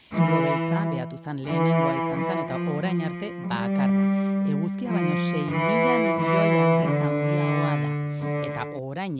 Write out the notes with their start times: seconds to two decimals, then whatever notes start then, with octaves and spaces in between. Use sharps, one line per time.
0.14 E3
1.48 E3
2.16 E3
2.49 F3
2.83 F3
3.50 G3
4.85 F3
5.53 E3
6.20 E3
6.88 D3
8.22 D3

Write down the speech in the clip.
zulo beltza, behatu zen lehenengoa izan zen, eta orain arte bakarra. Eguzkia baino 6 mila milioi aldiz handiagoa da. Eta orain